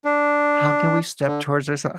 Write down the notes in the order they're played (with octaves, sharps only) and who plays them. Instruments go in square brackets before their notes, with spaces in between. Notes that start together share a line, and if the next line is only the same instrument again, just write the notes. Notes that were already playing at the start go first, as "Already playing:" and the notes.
[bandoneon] D4
D3